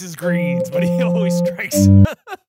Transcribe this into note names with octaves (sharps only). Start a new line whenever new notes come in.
F3
F3
G2 G3